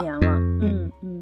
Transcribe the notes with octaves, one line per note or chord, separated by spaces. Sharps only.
F2